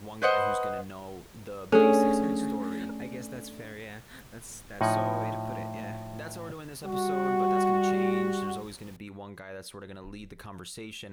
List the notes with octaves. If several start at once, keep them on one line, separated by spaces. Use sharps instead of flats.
B4 C5 D#5 F#5
A3 C#4 D4 G#4 A4
A2 F3 D#4 F#5 G#5
G3 F#4